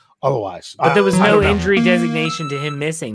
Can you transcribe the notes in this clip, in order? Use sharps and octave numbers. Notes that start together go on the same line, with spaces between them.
B4
F#3
E2
A#3
E6